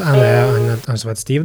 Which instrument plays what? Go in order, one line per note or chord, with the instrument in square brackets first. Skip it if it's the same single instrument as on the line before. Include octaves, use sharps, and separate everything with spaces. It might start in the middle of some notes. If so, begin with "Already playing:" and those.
[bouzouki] G#3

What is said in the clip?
En er han, han som heter Steve.